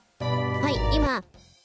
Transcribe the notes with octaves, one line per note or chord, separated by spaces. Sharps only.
G2 B2 D5 B5
G#1 D5 A#5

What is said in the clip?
はい、今、